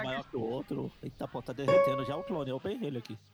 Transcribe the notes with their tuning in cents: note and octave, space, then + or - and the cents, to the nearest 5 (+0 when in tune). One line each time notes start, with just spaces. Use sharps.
C#5 +5